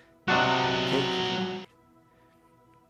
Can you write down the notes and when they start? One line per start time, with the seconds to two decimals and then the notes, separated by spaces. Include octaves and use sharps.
0.28 C3 F#3 D4 F#4 D#5